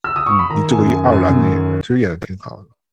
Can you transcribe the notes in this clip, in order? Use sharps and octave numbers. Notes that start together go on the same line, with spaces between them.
E6
D#6
C#6
B5
D#3 A#5
G#5
F#2
G#5
F#2
G#5
D#3